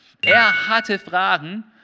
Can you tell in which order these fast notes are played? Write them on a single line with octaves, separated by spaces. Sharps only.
F7 C#7 F#6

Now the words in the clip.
Er hatte Fragen